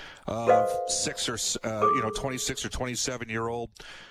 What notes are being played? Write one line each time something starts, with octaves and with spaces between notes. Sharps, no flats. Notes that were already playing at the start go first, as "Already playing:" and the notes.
F#4 A4 B4 C5 D#5 F5
G#4 A4 D6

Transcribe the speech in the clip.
of six or uh, you know 26 or 27 year old